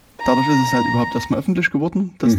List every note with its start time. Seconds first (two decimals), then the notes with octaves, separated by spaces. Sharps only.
0.21 A#5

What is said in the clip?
dadurch ist es halt überhaupt erstmal öffentlich geworden, dass mhm.